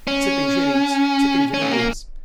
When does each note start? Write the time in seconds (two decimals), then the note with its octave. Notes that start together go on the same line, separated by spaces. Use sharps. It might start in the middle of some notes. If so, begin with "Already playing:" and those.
0.07 C#4
1.54 C#4
1.62 A3
1.71 A#3